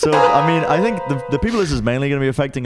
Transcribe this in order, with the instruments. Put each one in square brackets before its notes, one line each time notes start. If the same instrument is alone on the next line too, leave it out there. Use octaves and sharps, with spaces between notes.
[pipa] A#3 G#4 [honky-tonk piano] B4 C5 A#5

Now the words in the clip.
so I mean, I think the the people this is mainly going to be affecting